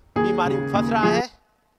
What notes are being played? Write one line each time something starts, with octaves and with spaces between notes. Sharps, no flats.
D#2 G#4
C#3
D#2
F3 G#4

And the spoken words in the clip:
बीमारी में फंस रहा है,